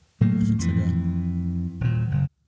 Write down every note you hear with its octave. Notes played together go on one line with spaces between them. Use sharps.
A2 F#3 A3 A#3
F2 E3
D#1 A#2
F#1